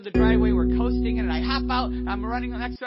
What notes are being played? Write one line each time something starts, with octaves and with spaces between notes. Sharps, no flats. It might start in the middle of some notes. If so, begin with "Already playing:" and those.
A#1 B3 F#4